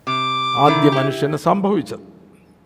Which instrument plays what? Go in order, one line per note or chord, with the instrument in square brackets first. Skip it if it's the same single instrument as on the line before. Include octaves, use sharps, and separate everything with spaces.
[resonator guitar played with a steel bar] C3 [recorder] D6
[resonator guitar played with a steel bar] D3 D#3 E4
E4 G4